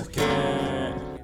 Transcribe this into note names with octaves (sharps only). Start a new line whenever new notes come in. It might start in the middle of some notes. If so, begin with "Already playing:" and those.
G2 D3 F#3 A3 A#3 C4 C#4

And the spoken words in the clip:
es que.